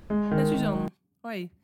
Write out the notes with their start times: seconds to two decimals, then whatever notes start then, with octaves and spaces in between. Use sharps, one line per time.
0.10 G#3
0.31 D#3
0.54 D#3